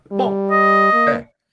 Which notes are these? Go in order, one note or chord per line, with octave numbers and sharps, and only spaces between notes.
G3
D#5
A#3